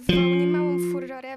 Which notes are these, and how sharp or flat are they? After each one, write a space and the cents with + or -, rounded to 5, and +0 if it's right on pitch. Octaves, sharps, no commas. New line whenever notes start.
F3 +10